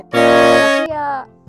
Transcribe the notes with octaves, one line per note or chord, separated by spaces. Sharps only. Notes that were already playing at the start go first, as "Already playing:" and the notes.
A#2 C#4 C#5 D#5